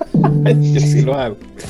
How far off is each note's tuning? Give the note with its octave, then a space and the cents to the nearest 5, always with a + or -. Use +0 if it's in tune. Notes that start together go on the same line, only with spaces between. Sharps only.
D3 +5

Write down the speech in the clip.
yo sí lo hago.